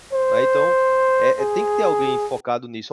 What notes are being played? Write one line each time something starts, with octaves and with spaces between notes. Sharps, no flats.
C5
G#4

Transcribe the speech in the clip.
Né? Então, é, é, tem que ter alguém focado nisso.